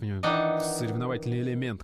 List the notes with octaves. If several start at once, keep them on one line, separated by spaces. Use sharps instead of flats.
D#3 E3 D4 D#4 D#5 F#5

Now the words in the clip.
понимаю, соревновательный элемент,